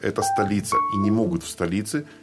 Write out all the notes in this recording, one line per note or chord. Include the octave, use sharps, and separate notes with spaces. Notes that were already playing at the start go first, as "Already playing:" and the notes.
G5
C2
C#6
E4
F3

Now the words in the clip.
это столица. И не могут в столице,